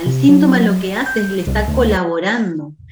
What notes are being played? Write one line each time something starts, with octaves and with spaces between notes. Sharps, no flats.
C3
F#3
G6
C2
D2